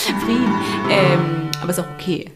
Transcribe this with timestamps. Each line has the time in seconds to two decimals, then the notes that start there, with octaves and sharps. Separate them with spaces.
0.09 G2
0.22 A2
0.34 A2
0.46 G2
0.60 A2
0.72 A2
0.84 C3
0.97 D3